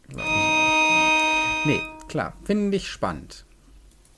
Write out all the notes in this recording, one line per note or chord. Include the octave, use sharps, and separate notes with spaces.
D#4 D#6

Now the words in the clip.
Ja, Glaube ich auch. Genau. Nee, klar, finde ich spannend.